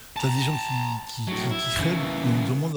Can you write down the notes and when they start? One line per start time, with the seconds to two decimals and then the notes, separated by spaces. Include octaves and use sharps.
0.16 A5 A#5
1.28 A2 F#3
1.51 E4
1.78 C#3 E3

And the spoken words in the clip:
Tu as des gens qui, qui, qui, qui, crèvent et on demande